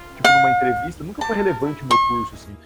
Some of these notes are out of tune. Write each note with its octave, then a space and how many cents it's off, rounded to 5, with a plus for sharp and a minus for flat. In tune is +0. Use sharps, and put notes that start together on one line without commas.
F5 +45
A5 +25
C#6 -45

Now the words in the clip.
tipo, numa entrevista, nunca foi relevante o meu curso, assim.